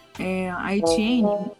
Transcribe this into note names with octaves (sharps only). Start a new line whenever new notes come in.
E3
G#3